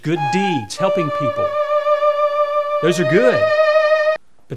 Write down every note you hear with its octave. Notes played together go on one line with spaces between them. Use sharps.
G#5
D5
D5
D#5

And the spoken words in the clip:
good deeds, helping people, those are good, but